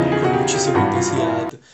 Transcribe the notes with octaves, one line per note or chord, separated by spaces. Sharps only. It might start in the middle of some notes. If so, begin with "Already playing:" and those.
Already playing: E2 C#3 F3 D#4
G#4
F#4
G4
G4
F4
G#1 G2 E3 G3 F#4
F4
E4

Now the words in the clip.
con muchísima intensidad